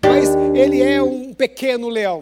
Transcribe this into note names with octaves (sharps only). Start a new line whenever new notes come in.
D#2 D4 G4